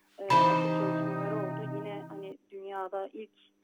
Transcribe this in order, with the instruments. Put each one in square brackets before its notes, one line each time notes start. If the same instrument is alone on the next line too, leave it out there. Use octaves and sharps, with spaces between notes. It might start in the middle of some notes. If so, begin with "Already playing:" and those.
[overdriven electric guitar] C3 [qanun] E3 C5 A5 [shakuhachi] D#4 [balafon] B5